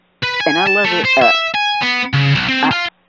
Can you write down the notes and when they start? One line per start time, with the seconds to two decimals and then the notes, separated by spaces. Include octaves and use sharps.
0.23 B4
0.40 G#5
0.67 A5
0.85 A3
1.05 C5
1.22 E5
1.54 G#5
1.81 B3
2.13 C#3
2.35 B1
2.49 C4
2.71 F4